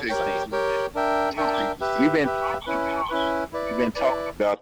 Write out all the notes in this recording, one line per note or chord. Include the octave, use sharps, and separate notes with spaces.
G4 A#4 C#5 G5
G4 A#4 C#5 G5
D4 A#4 E5 G5
D4 A#4 E5 G5
G4 B4 E5
G4 B4 E5
C#4 E4 B4
C#4 E4 B4
E4 B4 D5
E4 B4 D5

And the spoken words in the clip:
I'm take saying. this. Then take this. We've been talking about we've been talking about